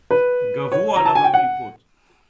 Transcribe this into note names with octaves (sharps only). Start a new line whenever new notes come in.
B4
C#5
A#5
A5
G#5
G5
F#5